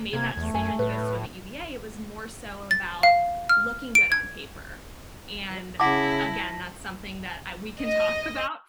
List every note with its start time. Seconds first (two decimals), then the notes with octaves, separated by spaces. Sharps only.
0.13 C3 A#3 G#6
0.37 E2 A3
0.55 F#2 G#5
0.79 A2 B4
2.71 A6
3.03 F5
3.49 F6
3.95 D7
4.12 G#6
5.80 C#3 E4 F#5 A5 D6 A#6 B6
7.80 D#5